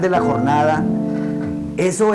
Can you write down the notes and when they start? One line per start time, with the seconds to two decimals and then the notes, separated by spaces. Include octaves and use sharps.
0.15 A2 B3 A4 F5
0.76 D3 F3 A3